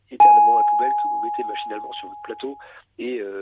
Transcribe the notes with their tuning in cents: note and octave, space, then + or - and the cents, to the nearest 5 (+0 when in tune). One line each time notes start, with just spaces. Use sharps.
G#5 +5